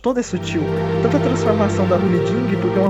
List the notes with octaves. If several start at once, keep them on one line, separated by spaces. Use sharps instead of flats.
G2 E3 A3 G4 A#4
F4 A4
G4 A#4
A2 F3 A3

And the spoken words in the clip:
todo é sutil. Tanto a transformação da Hully Jing, porque uma